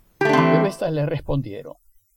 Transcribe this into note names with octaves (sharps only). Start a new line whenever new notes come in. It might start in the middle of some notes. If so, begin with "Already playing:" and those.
E3 A3 C4 D4 G4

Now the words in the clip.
Pero éstas le respondieron,